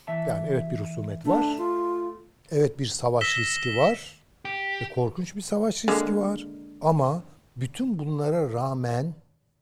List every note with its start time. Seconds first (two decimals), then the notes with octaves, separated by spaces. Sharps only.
0.07 E3 E5 A5
1.25 A3 D4
1.58 F4
3.21 E6 A#6 B6 E7 G7
4.45 G4
5.88 D3 G#3 A#3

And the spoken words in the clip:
Yani evet bir husumet var. Evet bir savaş riski var. Ve korkunç bir savaş riski var. Ama bütün bunlara rağmen